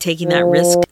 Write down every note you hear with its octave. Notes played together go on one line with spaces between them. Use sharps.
F3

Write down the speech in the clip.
taking that risk